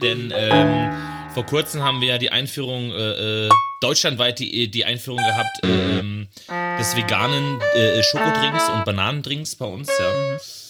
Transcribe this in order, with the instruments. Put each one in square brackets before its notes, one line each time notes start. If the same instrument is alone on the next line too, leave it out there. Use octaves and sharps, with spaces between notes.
[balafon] F#4
C5
[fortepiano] D#2 B4 G#5 [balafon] D#3 D4 E5
[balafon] B5
[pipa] C#6
[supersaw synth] G5
F#2
[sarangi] F3
B4
D5
A3
E4
[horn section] C#5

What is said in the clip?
denn ähm, vor kurzem haben wir ja die Einführung, äh, äh, deutschlandweit die, die Einführung gehabt, äh, ähm, des veganen äh, Schokodrinks und Bananendrinks bei uns, ja. Mhm.